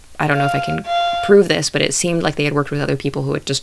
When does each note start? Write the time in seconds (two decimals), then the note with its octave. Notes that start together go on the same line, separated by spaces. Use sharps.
0.34 F5
0.86 F5